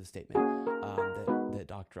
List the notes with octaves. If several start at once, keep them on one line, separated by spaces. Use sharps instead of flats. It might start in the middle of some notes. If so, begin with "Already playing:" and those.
A#3 C#4 F#4 G#4
A#4
A#4
G#3 B3 D#4 F#4 B4